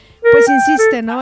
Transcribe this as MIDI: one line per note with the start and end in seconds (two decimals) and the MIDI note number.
0.24 0.45 70
0.48 0.76 79
0.78 0.90 69